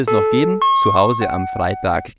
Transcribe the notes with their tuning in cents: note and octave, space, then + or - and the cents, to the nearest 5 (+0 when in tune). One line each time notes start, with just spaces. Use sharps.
A4 -15
C#6 -40
F#5 +20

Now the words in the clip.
es noch geben, zu Hause am Freitag